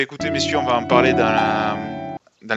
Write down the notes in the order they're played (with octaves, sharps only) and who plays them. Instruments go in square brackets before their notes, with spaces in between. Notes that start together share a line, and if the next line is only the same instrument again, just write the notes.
[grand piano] F#2 D3 F#3 C#4 E4 [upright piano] E5
[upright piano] F#5
[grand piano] F#2 D3 F#3 C#4 E4 [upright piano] E5
[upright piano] F#5
A5
G5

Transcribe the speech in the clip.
écoutez, messieurs, on va en parler dans, dans